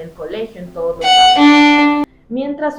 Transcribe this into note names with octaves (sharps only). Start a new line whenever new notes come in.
F#5
D4